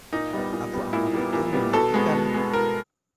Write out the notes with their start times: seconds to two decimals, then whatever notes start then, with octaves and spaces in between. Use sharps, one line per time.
0.13 A#2 D#4
0.33 G3 B3
0.52 A#2
0.73 G3 B3
0.93 A#2 E4
1.14 G3 B3
1.33 A#2
1.53 G3 B3
1.73 B2 A4
1.94 G#3 B3
2.13 B2
2.34 G#3 B3
2.53 B2 A#4